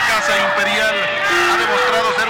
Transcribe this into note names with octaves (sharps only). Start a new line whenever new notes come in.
D5
D5
F4
B4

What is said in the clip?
casa imperial, ha demostrado ser